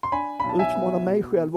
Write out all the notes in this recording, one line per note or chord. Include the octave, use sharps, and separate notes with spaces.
C6
D4 G#5 B5
B1 B5
A5
E5 G#5
B3
B2